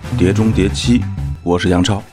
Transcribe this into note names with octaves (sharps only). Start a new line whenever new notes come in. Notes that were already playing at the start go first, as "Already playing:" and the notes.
B2
G#2
C#2
C2
G2
C#2